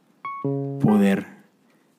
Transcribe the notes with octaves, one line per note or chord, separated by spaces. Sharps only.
C#6
C#3
G4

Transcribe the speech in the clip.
poder